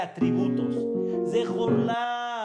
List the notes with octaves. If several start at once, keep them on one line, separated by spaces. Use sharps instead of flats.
B2 G#4
C#4
A#3
A#3
F#3
F4
F4
F#3
A#2 C#3 B3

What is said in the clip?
atributos.